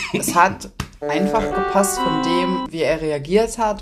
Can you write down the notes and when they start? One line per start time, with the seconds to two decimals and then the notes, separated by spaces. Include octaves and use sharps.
1.02 D3
1.52 F#4 G4
1.97 C4 B5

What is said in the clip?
Es hat einfach gepasst von dem, wie er reagiert hat.